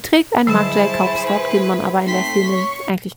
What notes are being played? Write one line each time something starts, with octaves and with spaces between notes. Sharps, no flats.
D3 F#3 G3 E4 G#4 C5 A5
B4
A3 C4 D#4 C6 B6
C#5 C#6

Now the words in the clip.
trägt einen Marc Jacobs Rock, den man aber in der Szene eigentlich